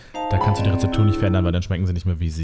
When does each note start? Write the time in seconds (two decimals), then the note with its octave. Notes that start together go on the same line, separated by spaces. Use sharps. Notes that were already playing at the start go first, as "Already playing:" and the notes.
0.14 D#4 C5 F5 A5
0.37 C#2 B5
0.57 C4 D5 D#5
0.92 D4 E4